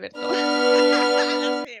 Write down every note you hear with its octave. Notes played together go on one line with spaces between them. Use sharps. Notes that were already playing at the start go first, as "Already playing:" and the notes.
B3 D4 B4 F6